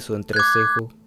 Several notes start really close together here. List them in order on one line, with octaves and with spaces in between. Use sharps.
F#6 G#6 D6